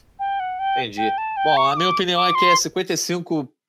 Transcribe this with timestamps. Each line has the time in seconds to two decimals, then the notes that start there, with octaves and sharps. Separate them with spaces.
0.19 G5
0.40 F#5
0.59 G5
0.98 G5
1.18 A5
1.37 G5
1.57 C#6
1.71 D#6
1.77 D6
2.16 D6
2.35 C6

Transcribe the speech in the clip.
Entendi. Bom, a minha opinião é que é 55